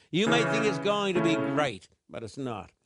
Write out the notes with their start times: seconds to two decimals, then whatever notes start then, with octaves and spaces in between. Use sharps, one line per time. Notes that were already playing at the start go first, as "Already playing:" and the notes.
0.27 C#3 E3 C#4
1.15 C#3 A3 C#4 E4